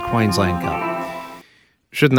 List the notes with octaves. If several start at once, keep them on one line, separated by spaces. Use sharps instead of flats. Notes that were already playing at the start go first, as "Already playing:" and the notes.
Already playing: F4
C4
F3
C4
F3 G4
A4
C4 E4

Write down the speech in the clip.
Queensland Cup. Shouldn't